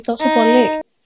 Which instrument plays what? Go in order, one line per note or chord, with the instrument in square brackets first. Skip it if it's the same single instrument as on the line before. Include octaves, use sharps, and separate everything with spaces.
[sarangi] D#4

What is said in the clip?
τόσο πολύ.